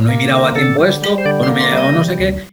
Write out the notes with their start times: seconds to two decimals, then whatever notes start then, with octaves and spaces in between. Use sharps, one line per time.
0.08 A#3
0.32 D3
0.55 D3 A4
0.79 G3
1.02 G3
1.18 C5
1.25 D3 D5
1.43 C6
1.49 A#3
1.60 C6
1.72 G3
1.78 D#5
1.95 C3
2.19 D2